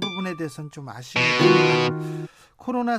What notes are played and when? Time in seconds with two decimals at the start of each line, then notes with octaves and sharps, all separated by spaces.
0.02 D6
1.16 B2
1.39 D#3 F4 F#4